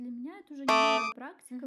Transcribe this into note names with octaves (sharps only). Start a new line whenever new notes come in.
A3 D6 D#6